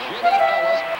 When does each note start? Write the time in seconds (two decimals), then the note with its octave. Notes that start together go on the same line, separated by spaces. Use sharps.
0.23 F5
0.31 G5
0.39 E5